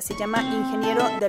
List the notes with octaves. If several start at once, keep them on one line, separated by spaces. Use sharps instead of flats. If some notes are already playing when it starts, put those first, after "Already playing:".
C#6
C4
A4
E5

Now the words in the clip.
se llama Ingeniero de